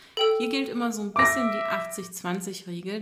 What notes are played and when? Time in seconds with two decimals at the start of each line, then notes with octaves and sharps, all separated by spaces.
0.17 A4 G5 E6
1.16 E5 D6 A#6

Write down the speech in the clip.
Hier gilt immer so ein bisschen die 80-20-Regel.